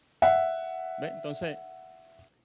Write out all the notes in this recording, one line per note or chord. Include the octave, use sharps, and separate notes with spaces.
E5 F#5